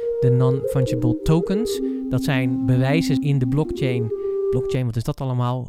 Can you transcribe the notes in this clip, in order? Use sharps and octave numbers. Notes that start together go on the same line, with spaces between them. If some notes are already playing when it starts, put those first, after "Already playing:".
Already playing: A#4
G#4
C5
A#4
D#4
D#4
G4
G#4
A#4
G#4
G4
C4
C4
A#3
A#3
C4
A#3
F4
G4
G#4
G#4
G4